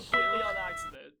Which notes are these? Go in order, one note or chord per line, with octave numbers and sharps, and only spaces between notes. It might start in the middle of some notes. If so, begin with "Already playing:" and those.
E5